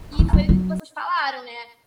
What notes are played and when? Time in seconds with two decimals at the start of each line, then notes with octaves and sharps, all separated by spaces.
0.19 E3
0.33 F#3
0.49 F#3